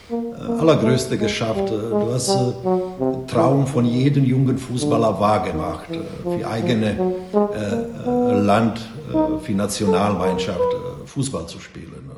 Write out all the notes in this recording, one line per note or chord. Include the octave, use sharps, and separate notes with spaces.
A#3
A#3
A3
G#3
G3
G#3
G3
F#3
C3
E3
D#3
D3
D#3
E3
F3
F3
F#3
G#3
A#3
B3
D#4
A4
A#4
B4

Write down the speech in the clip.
äh, allergrößte geschafft, äh, du hast äh, Traum von jedem jungen Fußballer wahrgemacht, äh, für eigene äh, äh, Land, äh, für Nationalmannschaft äh, Fußball zu spielen.